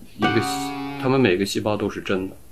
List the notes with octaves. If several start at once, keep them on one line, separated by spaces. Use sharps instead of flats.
C#3 G4 F#5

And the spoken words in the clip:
一个细，他们每个细胞都是真的，